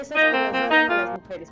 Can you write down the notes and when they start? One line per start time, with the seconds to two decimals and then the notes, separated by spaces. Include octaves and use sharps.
0.16 A#2 F3 A#3 D#4
0.34 C4
0.52 C4
0.71 D#4
0.88 A#2 F3 A#3 F4